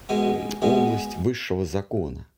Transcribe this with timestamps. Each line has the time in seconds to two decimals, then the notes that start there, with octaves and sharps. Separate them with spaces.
0.09 B2 G#3 B3 G#5
0.62 B2 G#3 B3 G#5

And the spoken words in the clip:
область высшего закона.